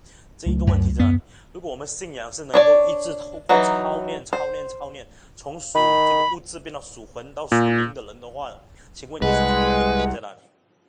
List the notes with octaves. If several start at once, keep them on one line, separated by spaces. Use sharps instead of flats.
C#2 F#3 A3
F#2
D1 F#2 B3
D4 C#5 D5
E3 F#3 D#4 F#4
C5
D#3 B5
A#2
C2 G#3 B4 F#5